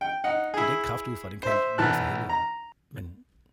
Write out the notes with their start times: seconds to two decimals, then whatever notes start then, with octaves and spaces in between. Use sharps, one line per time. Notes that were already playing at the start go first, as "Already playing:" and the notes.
0.01 G5
0.24 D#4 F#5
0.54 E4 G#4
1.43 C5 E5
1.78 B1 E3 A5 F#6
2.29 A#5